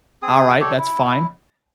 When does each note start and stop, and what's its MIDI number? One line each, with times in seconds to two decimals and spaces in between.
0.22 0.54 60
0.22 0.54 68
0.22 0.54 87
0.61 0.73 67
0.61 0.73 69
0.61 0.73 73
0.61 0.73 74
0.78 1.26 64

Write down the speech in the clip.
All right, that's fine.